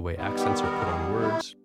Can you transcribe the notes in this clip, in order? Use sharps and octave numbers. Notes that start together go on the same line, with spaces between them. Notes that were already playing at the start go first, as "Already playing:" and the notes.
D#3 G3 B3
G4
A#4
A#4
G#4
E4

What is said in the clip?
way accents are put on words,